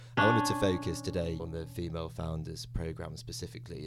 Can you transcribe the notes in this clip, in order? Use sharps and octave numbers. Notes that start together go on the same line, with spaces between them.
C#4 D4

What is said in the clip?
I wanted to focus today on the female founders program specifically.